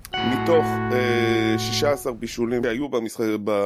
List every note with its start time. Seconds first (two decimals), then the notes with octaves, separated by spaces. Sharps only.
0.14 A2 F#4 F#5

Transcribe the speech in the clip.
מתוך 16 בישולים שהיו במשחק,